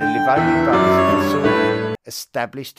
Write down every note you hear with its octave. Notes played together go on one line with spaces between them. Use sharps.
D3 G5
E2 E3 E5
F#2 F#3 D5
C#5
G2 G3
C#5
A2 A3 B4